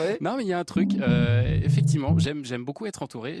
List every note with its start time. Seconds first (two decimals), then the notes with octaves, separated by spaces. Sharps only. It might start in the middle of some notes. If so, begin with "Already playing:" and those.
0.76 G3 G#3 B3 C#4
1.07 G1 D3 F3 A#3
1.28 A2
1.44 G#1 G2 D#3
1.66 C3 D#3
2.07 G2 E3